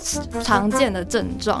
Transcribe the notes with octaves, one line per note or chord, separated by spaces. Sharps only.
D4
A#3
B3
C4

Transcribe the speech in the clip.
常见的症状。